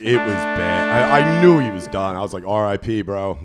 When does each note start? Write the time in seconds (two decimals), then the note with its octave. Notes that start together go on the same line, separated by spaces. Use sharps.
0.13 A3 D4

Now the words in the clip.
It was bad. I, I knew he was done. I was like, R.I.P., bro.